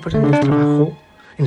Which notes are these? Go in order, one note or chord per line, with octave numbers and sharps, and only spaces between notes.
A3
D3
D4
C#3
D3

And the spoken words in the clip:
pero en el trabajo, en